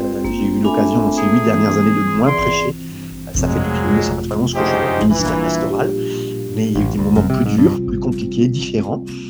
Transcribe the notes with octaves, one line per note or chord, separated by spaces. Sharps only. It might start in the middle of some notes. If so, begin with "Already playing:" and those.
A#3
A3 D4 G#5 B5
A#3 G#4
E2 G#4 D5 C6
A#2 F3 F#3 G#3
D2 C#3 G#3 D#4 G4 C5
E3
A1
D2
F#2
C3
G#2
G2